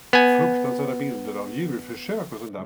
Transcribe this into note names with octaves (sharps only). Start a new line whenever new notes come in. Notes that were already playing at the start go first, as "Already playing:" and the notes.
B3 G#5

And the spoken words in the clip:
fruktansvärda bilder av djurförsök och sånt där.